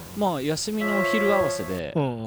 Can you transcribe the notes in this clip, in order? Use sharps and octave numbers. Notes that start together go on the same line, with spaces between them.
F3 C#5 E5